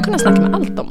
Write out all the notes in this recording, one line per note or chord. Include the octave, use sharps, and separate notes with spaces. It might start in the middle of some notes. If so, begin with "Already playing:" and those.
Already playing: F3 G#3
A#4
G3 C#4 G#4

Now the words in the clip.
kunna snacka med allt om.